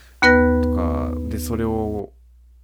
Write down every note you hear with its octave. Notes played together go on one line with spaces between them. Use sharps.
D#2 B3 B4 F#6 A#6